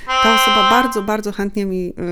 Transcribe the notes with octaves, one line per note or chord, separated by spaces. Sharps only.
C4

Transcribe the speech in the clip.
ta osoba bardzo, bardzo chętnie mi